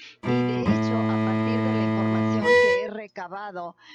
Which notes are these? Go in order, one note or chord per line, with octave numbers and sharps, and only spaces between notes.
B2
A2
B4